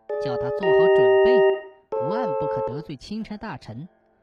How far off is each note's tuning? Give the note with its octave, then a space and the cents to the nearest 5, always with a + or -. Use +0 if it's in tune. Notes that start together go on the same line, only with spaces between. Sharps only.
G#4 +20 D5 -5
G4 -15 D#5 +0 A#5 +0
A4 +0 C5 +45